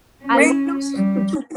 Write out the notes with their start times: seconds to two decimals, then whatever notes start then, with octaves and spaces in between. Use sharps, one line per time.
0.23 C#4
0.96 G3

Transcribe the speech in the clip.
Menos.